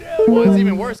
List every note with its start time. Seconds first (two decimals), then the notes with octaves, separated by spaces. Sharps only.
0.19 A4
0.27 A#3
0.36 A#4
0.45 G3